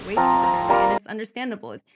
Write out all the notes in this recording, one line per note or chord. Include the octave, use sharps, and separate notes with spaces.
F3 C4 F4 A#5
A#5
G3 A#3 F4 A#5